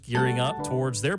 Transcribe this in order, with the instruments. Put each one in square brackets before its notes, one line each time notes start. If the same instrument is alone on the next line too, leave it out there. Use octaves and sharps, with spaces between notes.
[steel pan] G3 A3 F#4 [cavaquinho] A4 F#5 A5
[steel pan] D3 D4 B4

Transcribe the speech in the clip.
gearing up towards their